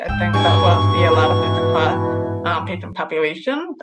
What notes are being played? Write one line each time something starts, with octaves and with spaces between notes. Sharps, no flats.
G#2 G5 E6
G2 B2 E3 G#5 C#6 D7